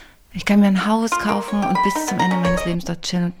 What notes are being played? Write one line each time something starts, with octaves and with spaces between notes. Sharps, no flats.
F4
A#3
C#5
G4
B5
D#4
B3
A#5
C#4
C#5
D#5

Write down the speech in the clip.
ich kann mir ein Haus kaufen und bis zum Ende meines Lebens dort chillen und